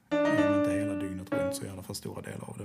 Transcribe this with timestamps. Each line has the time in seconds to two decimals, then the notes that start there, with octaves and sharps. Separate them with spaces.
0.11 D4
0.25 D#4
0.38 D4
1.32 C#4